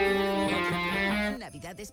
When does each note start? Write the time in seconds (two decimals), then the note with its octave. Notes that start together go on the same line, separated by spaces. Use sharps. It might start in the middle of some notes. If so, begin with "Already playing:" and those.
Already playing: G3 G4 G#4
0.14 G4
0.33 D#4
0.48 G3
0.52 F3 F4
0.72 F3
0.91 G3
1.11 G#3